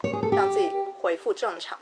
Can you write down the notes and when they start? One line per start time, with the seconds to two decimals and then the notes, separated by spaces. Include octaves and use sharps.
0.04 C#5
0.13 G#4
0.23 A4
0.32 G4